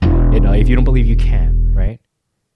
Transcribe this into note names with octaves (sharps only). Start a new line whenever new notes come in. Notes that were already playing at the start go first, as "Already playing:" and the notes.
E1 E4